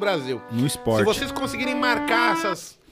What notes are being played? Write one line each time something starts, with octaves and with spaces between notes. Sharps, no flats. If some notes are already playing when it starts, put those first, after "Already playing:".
Already playing: D4
B3
C#4
D4
E4